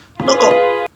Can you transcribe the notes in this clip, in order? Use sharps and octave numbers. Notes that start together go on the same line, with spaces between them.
F4 G#4 B4